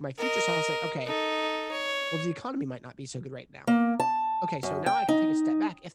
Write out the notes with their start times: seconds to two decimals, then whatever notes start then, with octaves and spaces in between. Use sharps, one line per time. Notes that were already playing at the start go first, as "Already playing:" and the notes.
0.18 A#4 D#5
1.06 D#4 A4
1.71 C#5
3.67 A#3
4.00 A5
4.63 F#2
4.86 G5
5.09 D#4